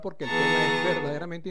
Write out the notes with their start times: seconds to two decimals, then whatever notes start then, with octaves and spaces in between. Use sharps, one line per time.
0.25 E3 B3 G#4 A5 A#5 C#6